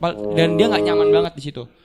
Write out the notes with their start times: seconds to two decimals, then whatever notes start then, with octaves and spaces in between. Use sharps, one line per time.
0.13 G#2
0.77 G#4